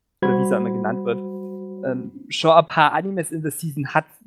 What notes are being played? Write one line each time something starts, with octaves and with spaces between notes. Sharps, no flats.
G3 F#4 C5 B5 G#6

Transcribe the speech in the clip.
oder wie es auch immer genannt wird, ähm, schon ein paar Animes in der Season hat,